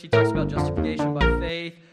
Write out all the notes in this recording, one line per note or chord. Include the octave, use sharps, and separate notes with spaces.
A2 A#4
G1
F2 D3
D#2
D3
A#1 A#4